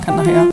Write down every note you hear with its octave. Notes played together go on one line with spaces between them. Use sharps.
G4
G4
F4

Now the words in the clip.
kann nachher.